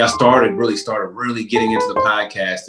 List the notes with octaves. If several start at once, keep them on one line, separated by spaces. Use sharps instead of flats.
D6
C6
B5
A5
G4 G5
A4 A5
A5
B4 B5
C5 C6